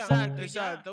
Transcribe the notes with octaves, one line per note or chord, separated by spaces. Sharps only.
C#3